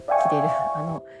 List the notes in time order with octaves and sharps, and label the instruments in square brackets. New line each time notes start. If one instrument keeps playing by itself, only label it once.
[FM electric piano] D5 E5 F5 G5 G#5 C#6